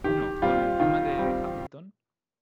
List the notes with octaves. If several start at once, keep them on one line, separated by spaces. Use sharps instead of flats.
D#3 G4
G3 C4 F4 G4
D#3 F4
G3 C4 G4